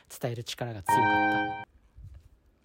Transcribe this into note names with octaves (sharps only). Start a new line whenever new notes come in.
G#2 G5 A#5